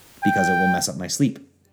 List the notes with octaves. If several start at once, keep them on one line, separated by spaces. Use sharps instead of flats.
G5